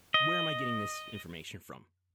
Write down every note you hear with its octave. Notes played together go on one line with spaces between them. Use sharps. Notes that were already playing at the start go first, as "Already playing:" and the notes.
D#5